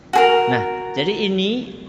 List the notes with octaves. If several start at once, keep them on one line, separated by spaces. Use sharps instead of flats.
F#4 G#4 A#4